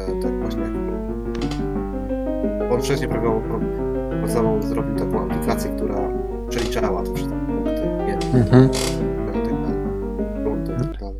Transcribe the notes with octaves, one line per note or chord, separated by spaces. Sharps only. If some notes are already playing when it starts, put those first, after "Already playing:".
F#3
B3
A2
E4
F#3
A3
A#2
A#2
D3
G3
G2
C4
C4
D#4
G#3
G#4
C3
D#3
C2
G3
E3
G3
C3
C4
E3
A3
C#3
C#4
C#3
F#3
D#2
D#2
G#3
C#4
B2
F#4
G3
A#3
B2
B2
F#3
A#3
C#3
D4
A#3
D#4
F3
G4
E3
G#3
C3
C3
E3
G3
A2
A#3
D3
G3
G2
A#3
G#3
C#4
E3
E4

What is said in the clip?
tak właśnie jak on wcześniej pracował, zrobił taką aplikację, która przeliczała te wszystkie punkty dzienne Mhm. i tak dalej, rundy i tak dalej.